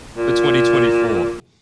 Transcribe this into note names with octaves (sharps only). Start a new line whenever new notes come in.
A#2